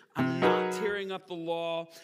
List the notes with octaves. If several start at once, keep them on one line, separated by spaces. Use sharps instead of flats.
C3
F#3 D#4 F#4 G#4 A#4 B4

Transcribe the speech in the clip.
I'm not tearing up the law